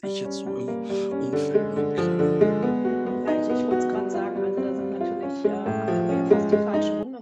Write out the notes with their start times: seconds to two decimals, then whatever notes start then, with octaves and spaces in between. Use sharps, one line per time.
0.03 G3
0.25 C#4
0.46 G3
0.68 A#3
0.90 G3
1.11 C#4
1.33 D3
1.54 G#3
1.76 D3
1.98 F3
2.19 D3
2.41 G#3
2.63 B3
2.84 F#4
3.06 B3
3.27 D#4
3.49 B3
3.71 F#4
3.93 G3
4.14 F4
4.36 G3
4.57 C4
4.79 G3
5.00 F4
5.22 C#4
5.44 G#3
5.66 A2
5.88 F3
6.09 C#4
6.30 G#3
6.52 G#3
6.74 D#4